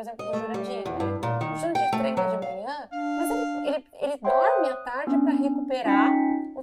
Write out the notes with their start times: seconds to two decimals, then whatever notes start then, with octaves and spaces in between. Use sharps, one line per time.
0.19 D#5
0.33 A3
0.54 G3
0.86 E2
1.00 G2
1.23 A#2
1.41 D#3
1.75 G5
1.93 A3
2.17 F#3
2.42 F5
2.93 D4 F5
4.25 C5 C#5 E5 F#5 G5 C6
4.46 D#6 F#6
5.07 B3 C#4 D4
5.85 C#4 D#4 F4 G5 B6 C#7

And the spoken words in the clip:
exemplo, do Jurandir, né? O Jurandir treina de manhã, mas ele, ele, ele dorme à tarde para recuperar o